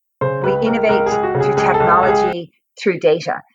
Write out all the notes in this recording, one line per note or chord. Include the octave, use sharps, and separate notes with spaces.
C#3 C5
C#2 B4
C#2 A#4
C#2 A#4
G#4
C#2
F#4
C#3
G#4
C#2 G#4
A4
C#2
A4
C#2
G#4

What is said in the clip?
We innovate through technology, through data.